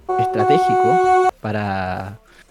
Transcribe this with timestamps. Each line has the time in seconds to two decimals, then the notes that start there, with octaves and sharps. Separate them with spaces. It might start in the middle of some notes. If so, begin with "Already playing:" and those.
0.09 F#4
0.39 F#4